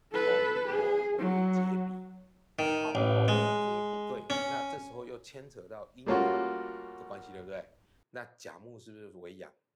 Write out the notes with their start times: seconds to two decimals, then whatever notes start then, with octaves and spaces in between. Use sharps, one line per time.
0.12 A4 B4
0.67 G#4
1.18 F#3
2.59 D#3
2.95 A1
3.28 G#3
4.30 C#4
6.06 G3 A3 A#3 C#4 F4 F#4